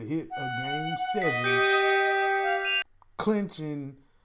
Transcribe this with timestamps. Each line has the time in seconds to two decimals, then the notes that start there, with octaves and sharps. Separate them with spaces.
0.30 F#5
1.22 D#5 B6
1.44 G4 G6 C#7 D7
2.43 F5
2.65 D#7 F7